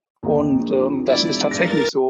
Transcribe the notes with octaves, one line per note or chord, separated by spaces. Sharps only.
D#2 C4 D#4
A#1
E1 E4 D5
G2 A#4 A6 A#6